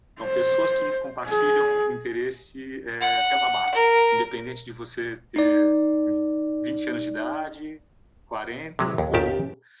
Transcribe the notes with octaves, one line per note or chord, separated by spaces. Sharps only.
C5
G#4
F#5
A#4
D#4 D5
C3 F#3 G#3
D#2
G1 D#2 D#3 G4 A5